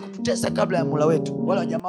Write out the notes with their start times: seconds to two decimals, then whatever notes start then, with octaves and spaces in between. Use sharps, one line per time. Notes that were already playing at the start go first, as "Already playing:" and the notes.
Already playing: G3
0.18 A#3
0.48 E2
0.77 C#3
1.08 G3
1.38 A#3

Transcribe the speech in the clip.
kututesa kabla ya mula wetu wale wajamaa